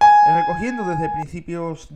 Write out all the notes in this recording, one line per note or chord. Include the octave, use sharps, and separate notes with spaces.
G#5